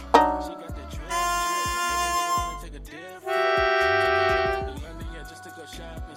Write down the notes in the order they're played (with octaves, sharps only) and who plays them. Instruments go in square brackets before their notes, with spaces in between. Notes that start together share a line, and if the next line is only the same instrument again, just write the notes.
[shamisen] F#3 D4 D#4
[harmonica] F4 F5 C6
F#4 G4 E5